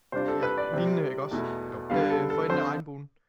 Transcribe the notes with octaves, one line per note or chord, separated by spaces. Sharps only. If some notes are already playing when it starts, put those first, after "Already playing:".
C3 G3 D4 F4 C5
A4
B4
D5
C3 G3 C4 E4
E2 B2 A3 E4
D3 G3 B3 F5
A4
A4
D3 F3 C4 F4 C5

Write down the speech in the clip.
ja, lignende, ikke også? Jo. Øh, for enden af regnbuen,